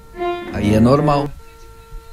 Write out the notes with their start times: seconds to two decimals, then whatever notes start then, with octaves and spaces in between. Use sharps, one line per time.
0.18 F4
0.52 D#2
0.93 D3